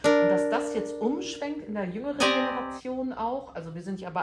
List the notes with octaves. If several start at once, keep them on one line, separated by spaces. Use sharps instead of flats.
D4 A#4
C4 G4 D5 D#5 G#5 A#5